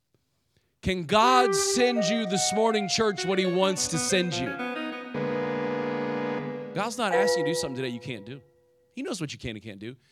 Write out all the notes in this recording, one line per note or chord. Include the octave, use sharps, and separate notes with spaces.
G4
F#5
D#5
F#5
F5
F#4
D5
C#5
D4
B3
B3
C5
F3
C#4
B3
D#4
B3
D3 G#3 A#3 B3
F4 B4 F5 G#5